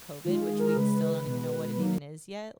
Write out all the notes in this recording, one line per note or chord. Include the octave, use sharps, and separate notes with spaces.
D#3 G#3 F4
G#4
A#4
C#3 G#3 B4
B2 G#3
D#3 F#3 A#3